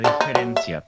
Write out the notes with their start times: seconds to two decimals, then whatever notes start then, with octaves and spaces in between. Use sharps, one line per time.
0.04 D3 G3 A4
0.21 D#4
0.35 F#3
0.56 E5